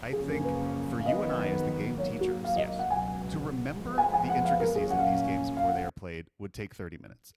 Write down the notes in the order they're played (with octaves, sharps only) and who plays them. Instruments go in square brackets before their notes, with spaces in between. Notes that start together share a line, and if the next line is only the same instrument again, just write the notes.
[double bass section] F#2 C#3 F3 A#3 C#4 [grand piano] G#4
[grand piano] A#4
B4
F5
[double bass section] F2 D#3 F#3 B3 [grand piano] D#5
[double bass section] G#2 F#3 A#3 [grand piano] C#5
[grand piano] F#4
F5
D#5
F#5
[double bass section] C#2 B2 F#3 [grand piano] G#5
[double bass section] F2 F3 G#3 B3
[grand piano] G#5
G#5
F#5
F5
A#4
[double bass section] A#2 F#3 A#3 C#4 [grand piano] G#4
[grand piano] F#5
F5
F5
F#5